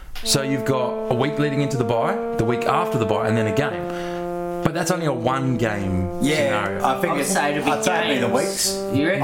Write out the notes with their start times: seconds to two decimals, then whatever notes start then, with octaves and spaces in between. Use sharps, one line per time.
0.25 A3
1.73 A#3
2.72 A3
3.71 F3
4.69 E3
5.68 F3
6.67 G3
7.66 A3
8.15 G3
8.65 G3